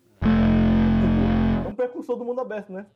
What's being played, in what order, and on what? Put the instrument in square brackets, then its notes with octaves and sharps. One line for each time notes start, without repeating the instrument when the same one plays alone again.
[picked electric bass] F1 A3